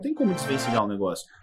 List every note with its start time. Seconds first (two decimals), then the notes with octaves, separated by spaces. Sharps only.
0.15 A#2 A3 C4 G5
0.44 F5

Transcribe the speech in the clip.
tem como desvencilhar o negócio.